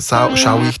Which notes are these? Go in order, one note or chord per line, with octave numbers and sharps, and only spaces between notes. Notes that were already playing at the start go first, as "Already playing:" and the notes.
D#4
C4
C3
D#3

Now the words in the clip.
schaue ich